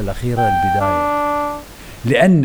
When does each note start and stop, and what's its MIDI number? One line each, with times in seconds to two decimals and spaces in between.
0.38 0.79 79
0.81 1.60 62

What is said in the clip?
الأخيرة البداية؟ لأن